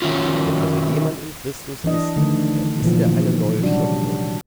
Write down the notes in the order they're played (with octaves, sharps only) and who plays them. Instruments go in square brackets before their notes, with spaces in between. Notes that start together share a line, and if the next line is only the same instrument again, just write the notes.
[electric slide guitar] D#3 F#3 C#4 E4 F4
[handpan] E3 F#3 D4 D#5
D3 D#3 F3 A3
A#2 E3 F3
D#3
C3 F#3 G3 C#4 D4 F#4